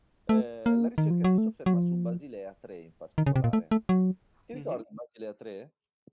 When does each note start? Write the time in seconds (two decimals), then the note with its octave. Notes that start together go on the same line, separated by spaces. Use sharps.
0.29 A3
0.66 A#3
0.98 D#3
1.11 F3
1.24 F#3
1.38 A3
1.66 F#3
1.74 F3
3.18 D#3
3.26 C#3
3.36 C3
3.44 A#2
3.53 A3
3.71 A3
3.89 F#3